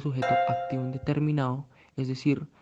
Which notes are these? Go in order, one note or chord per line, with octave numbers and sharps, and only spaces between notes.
C4 F5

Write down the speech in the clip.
sujeto activo indeterminado, es decir,